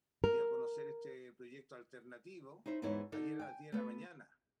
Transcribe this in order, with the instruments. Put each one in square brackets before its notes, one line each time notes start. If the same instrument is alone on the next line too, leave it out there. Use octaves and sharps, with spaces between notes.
[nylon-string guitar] A#4
D#4 E4 C5 E5
E2 G#2 B3 D#4 E4 C#5
D3 D#4 A4
G5 G#5
A3 B3